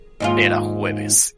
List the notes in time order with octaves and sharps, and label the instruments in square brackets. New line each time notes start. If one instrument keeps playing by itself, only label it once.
[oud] D#2 G#2 F4